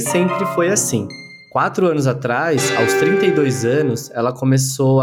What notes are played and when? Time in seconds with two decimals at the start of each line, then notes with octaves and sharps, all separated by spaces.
0.06 C#3 F3 D5 A#5
0.28 E5 C6 D#6
0.67 D2 B2
1.10 C7
2.57 F#2 C3 G4